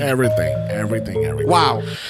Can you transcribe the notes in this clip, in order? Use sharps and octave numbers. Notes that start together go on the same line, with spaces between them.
A2 D#5
C#5
E3
C5
A3
C#5
A2 A4
G#4
A2
A4
E3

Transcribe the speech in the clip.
Everything, everything, everything. Wow.